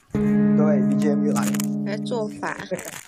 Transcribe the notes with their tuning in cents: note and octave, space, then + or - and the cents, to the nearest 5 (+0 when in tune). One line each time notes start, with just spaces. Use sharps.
D3 -20 G#3 +0